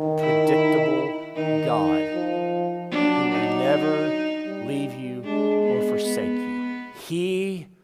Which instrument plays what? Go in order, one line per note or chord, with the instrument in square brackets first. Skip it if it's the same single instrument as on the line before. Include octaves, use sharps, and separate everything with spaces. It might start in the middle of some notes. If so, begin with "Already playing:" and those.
Already playing: [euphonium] D#3
[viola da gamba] E4
[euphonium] D#3 [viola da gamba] D#4
[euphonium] F3
[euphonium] F#3 [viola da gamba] D4
[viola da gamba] D#4
[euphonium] G3
[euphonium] G#3 [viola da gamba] D4
[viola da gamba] B3
B3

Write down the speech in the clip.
predictable God who will never leave you or forsake you. He